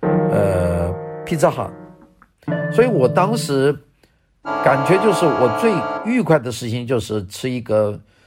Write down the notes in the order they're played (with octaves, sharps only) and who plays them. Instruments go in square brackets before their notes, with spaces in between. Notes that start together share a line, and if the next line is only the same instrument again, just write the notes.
[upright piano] D#3 F3 F#3
[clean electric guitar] D3 E3 D5
[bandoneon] G#2 D3 C#4 D4 E4 F6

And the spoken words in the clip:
呃披萨哈，所以我当时感觉就是我最愉快的事情就是吃一个